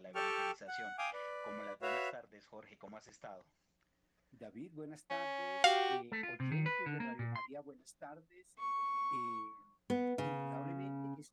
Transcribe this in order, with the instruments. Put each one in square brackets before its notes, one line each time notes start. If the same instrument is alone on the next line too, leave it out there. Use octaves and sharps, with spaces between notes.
[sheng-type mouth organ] G4 A4 G5 A5 C#6 F6
F#5
F5 G5 G#5 D6 D#6
B4 D5
F#4 B4 C#5 E5 F5
[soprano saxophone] C#4
[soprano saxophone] F#4 [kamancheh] G4 [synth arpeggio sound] F5
[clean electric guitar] A3
F4
C3
D#3
B4
D3
A#3
A#2
C6
[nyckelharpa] C#6
[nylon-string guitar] B3
C#3